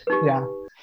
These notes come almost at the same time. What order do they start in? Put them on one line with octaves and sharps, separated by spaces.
B4 D#4 G4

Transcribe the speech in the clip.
ja.